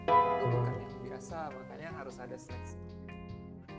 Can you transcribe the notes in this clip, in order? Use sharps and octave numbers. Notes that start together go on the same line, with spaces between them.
B3 G4 G#4 B4 E5 F5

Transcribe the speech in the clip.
itu Betul. bukan yang biasa makanya harus ada seleksi.